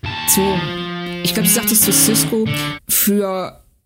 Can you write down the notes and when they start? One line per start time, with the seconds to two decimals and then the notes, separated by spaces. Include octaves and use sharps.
0.04 D#2 A5
0.55 F3
1.42 G#3
1.82 D#3 C#4
2.46 D3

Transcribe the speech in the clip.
zu, ich glaube, sie sagt es zu Cisco, für